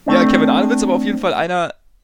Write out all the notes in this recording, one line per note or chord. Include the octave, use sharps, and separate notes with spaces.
A3 C4 D4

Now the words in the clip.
Ja, Kevin Arnowitz aber auf jeden Fall einer